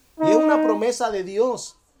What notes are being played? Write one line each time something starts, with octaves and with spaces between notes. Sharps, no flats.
D#4